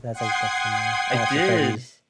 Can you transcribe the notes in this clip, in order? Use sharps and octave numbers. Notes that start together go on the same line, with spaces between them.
F#5 G5 C6 D#6 G#6 C7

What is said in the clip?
That's like the FNAF. I did. Freddy's?